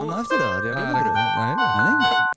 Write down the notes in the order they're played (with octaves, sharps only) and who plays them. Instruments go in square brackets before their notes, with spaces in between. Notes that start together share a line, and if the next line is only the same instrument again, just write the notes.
[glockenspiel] D6
[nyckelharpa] C5 [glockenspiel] G6
[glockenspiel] G6
G6
A5
[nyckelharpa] G5 [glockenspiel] F#6
[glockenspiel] C6
[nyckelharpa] F#5 [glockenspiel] C6
[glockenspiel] F#6
[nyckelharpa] F#5 [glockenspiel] C6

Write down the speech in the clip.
annað eftir það? Er Það er ekki það, nei, nei. Nei, nei,